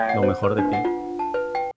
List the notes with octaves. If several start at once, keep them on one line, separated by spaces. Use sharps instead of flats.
F#5
C5
B4
D4
F#5
F4
A5
B4
G5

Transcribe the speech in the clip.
lo mejor de ti.